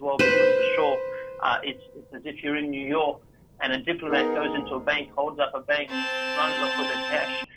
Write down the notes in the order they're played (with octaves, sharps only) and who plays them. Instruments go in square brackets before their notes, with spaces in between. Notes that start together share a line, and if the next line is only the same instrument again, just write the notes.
[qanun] B4 C5
[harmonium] B3 D#4 G#4 A#4
D2
[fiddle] C4 A5